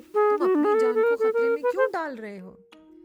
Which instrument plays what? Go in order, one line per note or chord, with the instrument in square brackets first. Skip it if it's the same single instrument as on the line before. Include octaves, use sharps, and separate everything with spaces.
[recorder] G#4
F4
F#4
D4
G#4
A4
A4
A#4
A4
A#4
B4
C5